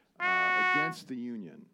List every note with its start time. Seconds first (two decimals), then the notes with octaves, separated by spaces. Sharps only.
0.21 F#4